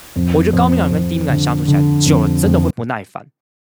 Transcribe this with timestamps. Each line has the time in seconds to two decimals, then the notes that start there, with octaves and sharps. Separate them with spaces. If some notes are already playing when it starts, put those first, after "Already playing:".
0.16 F2
0.53 F2
0.92 F2
1.29 D3
1.68 D3
2.06 F2
2.44 F2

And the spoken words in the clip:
我觉得高敏感跟低敏感相处起来久了，真的会不耐烦，